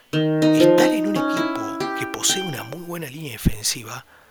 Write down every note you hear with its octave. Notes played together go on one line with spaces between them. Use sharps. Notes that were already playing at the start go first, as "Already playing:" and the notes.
D#3
D#4
F3
D#4
C#4
E4
G4
G5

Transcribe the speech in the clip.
estar en un equipo que posee una muy buena línea defensiva,